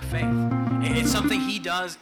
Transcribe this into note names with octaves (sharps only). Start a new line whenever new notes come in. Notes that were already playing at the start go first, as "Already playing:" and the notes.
Already playing: C2
A#2
A#3
A#2
A#2 C4
A#3
A#2 C4
C2 A#3
D4
D2 C4
D4
C4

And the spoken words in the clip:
faith. It's something he does